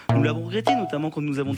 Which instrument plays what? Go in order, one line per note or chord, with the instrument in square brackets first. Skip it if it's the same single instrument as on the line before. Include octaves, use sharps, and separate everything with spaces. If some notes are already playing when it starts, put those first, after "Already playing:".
[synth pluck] A#2 [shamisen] E3
[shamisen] E5 F#5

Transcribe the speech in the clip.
Nous l'avons regretté, notamment quand nous avons mhm.